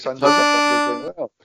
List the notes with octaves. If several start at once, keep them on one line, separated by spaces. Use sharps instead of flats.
D4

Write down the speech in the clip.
Sen e, desen ben de ben de